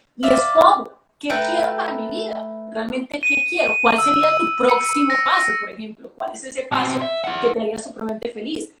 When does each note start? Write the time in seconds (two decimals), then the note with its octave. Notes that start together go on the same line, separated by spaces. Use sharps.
0.23 D5 E5 F5
1.30 A3 B4 G5 A#5
3.23 D#7
3.98 E6
4.69 C#7
5.10 A#6
6.72 B2 C4
7.02 E5
7.24 E4 F#5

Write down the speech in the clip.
y es como, ¿qué quiero para mi vida? Realmente, ¿qué quiero? ¿Cuál sería tu próximo paso, por ejemplo? ¿Cuál es ese paso que te haría supremamente feliz?